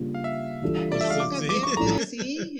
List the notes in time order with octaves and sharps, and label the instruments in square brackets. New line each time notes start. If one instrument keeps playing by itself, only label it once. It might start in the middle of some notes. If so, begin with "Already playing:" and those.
Already playing: [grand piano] C#3 G3 A#3 D4 F4
[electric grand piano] F5
E5
[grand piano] E3 G3 D4 F4 A4
[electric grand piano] D5
E5
F5
D6
D6
C#6
[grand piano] A2 F3 C#4 E4 A4 [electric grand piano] A#5